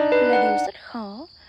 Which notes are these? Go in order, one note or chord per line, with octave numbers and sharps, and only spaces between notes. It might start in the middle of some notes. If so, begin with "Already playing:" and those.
Already playing: D4 D#4
B4
F#5